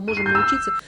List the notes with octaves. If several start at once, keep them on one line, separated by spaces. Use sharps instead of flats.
D#7
C7
G6
E6